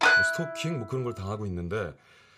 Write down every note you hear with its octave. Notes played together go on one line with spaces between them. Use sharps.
E4 D#6 F#6